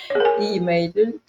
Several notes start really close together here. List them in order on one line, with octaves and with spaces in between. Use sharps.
C#5 G#4 A#4 G#5